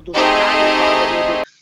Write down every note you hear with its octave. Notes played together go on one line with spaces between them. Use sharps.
A3 C4 D#4 G4 G#4 D#5